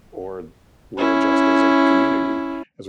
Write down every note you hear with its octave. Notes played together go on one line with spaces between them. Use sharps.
C#4 E4